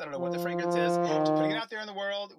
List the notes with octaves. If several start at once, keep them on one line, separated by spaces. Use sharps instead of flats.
F3
F3
D#3